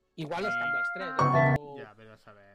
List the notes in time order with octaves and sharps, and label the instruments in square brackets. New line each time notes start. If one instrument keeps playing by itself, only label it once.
[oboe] F5
C4
[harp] C#3 B3 [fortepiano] C#6
[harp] E1 [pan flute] E5 [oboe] A5